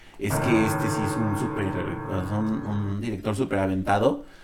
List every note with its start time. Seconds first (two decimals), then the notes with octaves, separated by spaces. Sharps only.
0.30 C#2 A2 D#3